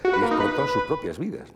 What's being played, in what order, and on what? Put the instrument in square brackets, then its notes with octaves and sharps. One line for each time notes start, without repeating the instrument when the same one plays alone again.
[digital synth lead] F#4
B4
A#3
D#4
B4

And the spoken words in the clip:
y explotan sus propias vidas.